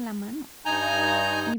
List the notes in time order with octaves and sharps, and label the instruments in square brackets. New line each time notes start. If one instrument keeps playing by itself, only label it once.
[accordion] G2 D#4 G6 [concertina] G#5 A#5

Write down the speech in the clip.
la mano y